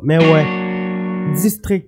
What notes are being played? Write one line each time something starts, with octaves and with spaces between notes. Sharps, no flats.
F#3 A#3 D4 F#4 C#5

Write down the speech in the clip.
Mais ouais. District